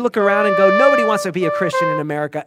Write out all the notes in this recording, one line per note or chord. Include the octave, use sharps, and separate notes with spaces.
D5
D5
C5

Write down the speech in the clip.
look around and go, nobody wants to be a Christian in America,